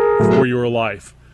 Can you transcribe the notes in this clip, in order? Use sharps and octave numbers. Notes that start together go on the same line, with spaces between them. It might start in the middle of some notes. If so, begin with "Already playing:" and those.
Already playing: G#4 A#4
A2 F#3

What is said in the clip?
for your life.